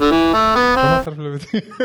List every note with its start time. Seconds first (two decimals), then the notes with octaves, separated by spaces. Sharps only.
0.02 D3
0.11 E3
0.34 A3
0.56 B3
0.77 C4